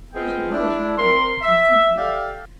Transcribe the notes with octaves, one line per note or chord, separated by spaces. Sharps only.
B3 C4 F4 G#4 D#5 G5
D4 E4
C4 A#4 C6
E5
G4 A4 D5 F5